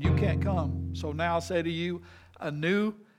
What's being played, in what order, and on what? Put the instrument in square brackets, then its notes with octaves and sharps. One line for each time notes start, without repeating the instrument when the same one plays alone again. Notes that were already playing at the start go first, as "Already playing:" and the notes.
[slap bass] F2 C3 D#3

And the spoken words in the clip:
you can't come. So now I say to you, A new